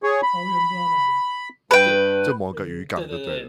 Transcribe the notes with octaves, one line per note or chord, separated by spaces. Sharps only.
G#4 C#5
B5
G2 B4 G5